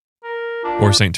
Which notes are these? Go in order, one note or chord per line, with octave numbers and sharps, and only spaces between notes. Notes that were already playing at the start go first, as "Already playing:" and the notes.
A#4
D4 F4 A5